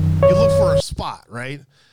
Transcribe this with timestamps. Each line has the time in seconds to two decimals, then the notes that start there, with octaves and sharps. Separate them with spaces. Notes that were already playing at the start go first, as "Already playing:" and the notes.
Already playing: F#2 D#3
0.23 C#5